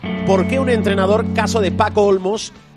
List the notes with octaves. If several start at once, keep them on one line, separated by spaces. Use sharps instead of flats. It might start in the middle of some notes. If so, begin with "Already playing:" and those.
F#2 A3